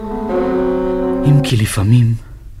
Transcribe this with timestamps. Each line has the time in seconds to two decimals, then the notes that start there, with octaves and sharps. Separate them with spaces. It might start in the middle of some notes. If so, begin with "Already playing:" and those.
Already playing: G#3 A3
0.11 B3
0.29 F#3 C4
0.99 C4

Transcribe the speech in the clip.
אם כי לפעמים,